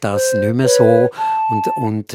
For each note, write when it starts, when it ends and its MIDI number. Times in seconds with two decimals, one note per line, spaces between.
0.14 0.48 72
0.64 1.05 71
0.64 1.05 73
1.18 1.85 81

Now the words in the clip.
das nicht mehr so. Und, und